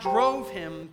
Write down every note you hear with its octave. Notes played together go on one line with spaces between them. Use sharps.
G4 C5 G5 A#5